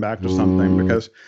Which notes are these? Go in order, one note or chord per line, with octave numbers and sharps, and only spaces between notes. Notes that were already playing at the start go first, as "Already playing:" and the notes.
F#2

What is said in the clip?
back to something because